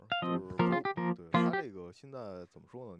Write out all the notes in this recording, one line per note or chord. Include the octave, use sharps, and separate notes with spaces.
F5
F3 C4 D#5
F3 A#3 A#4
F4
G4
F3 A#3 A#4
F3 A#3 F4
G4